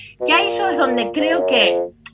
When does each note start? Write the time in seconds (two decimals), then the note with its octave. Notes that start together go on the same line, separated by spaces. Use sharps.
0.21 B2
0.30 A#2
1.18 G#2
1.33 F2
1.40 F#2
1.62 F2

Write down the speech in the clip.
Que ahí yo es donde creo que